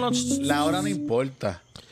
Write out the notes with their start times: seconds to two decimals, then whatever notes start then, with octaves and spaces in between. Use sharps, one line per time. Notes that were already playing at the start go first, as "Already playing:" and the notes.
Already playing: C#3
0.11 B3
0.18 F#2
0.31 C#4
0.44 F#2
0.50 D4
0.70 C#3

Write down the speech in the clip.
no, no. La hora no importa.